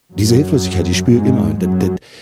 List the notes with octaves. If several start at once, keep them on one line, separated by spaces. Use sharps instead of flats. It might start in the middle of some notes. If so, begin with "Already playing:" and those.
F#2 F#3
G#2 G#3
F#2 F#3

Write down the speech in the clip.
Diese Hilflosigkeit, die spüre ich immer. Das, das,